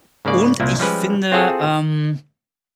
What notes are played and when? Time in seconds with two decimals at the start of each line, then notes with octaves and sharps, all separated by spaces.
0.25 G#2 C#3 A#3 D5
0.60 C2 A#2 A#3 E4
0.79 F3 G3 G#3 C#4 B4
1.32 C4 F4 F#4 G#4 A4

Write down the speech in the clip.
und ich finde, ähm,